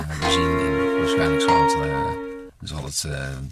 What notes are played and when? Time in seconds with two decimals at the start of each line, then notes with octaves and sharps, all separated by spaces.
0.22 A3 C#4 F4 A#4
1.48 A#5